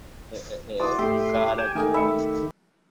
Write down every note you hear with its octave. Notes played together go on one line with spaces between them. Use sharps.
E4 F#4 D5 C6 D#6
A2 A3 G4 E5 C6
G5 G#5 E7
D#3 A3 A#4 G#5 D#6
E5 B5 C#7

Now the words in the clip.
é, é, é, um cara que,